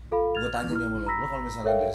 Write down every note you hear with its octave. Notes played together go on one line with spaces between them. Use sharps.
F4 A4 F5 B5
F6 G#6 A6 F7
E4 F6
A#5 B5 E6 A#6 B6
A4 A#4 C#5 E5 F5 G5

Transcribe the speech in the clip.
Gue tanya nih sama lo lo kalau misalnya dari